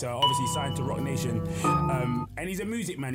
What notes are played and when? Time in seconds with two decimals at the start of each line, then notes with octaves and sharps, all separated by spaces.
0.22 G1 E3 B5
1.64 D3 F3 A5 D#6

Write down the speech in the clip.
So obviously signed to Roc Nation, um, and he's a music man.